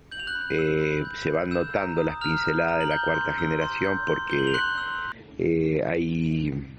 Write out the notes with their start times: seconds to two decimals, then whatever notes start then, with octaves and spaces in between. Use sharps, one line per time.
0.12 G6 F#7
0.20 F7
0.27 F#6 F#7
0.35 B5
0.59 E6
0.81 B5
1.05 G6
1.29 B5
1.51 E6 G6 E7
1.75 A#5
1.97 D#6
2.21 A#5 F6 F7
2.45 G6
2.68 A#5
2.81 F#7
2.91 G6 G7
3.14 C6
3.38 E6
3.62 C6
3.84 G6
4.08 C6
4.31 G6 G7
4.39 F#7
4.47 F7
4.54 C6 F#6 F#7
4.78 E6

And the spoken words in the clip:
eh, se van notando las pinceladas de la cuarta generación porque eh, hay